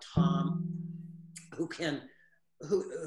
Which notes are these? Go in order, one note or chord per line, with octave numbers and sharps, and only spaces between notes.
E3 F#3